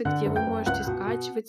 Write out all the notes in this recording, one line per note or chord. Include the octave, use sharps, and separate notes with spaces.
D3 F#5 F#6
F#1
G5 G6
F#1
C#2 F#5 F#6
B2
B2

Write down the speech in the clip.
где вы можете скачивать